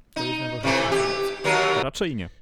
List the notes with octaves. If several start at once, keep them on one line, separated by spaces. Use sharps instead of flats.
D#4
C3 E3 A3
G4
D#2 F#3 A#4